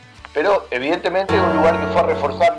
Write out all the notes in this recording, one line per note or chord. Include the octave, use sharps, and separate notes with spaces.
F#2 A2 F#3 A#4 E5